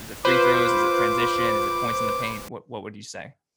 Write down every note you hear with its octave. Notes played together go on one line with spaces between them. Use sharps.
F4 B4 C5 D6